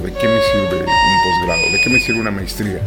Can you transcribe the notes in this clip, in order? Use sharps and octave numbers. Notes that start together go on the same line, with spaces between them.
C#5
A#5
D#7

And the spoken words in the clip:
¿De qué me sirve un posgrado? ¿De qué me sirve una maestría?